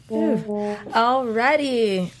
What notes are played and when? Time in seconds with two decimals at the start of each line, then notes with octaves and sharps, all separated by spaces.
0.11 A3
0.47 G#3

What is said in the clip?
Ooh. Alrighty.